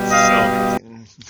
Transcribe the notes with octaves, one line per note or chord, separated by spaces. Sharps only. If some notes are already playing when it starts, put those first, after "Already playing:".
Already playing: B2 G3
D#5 F5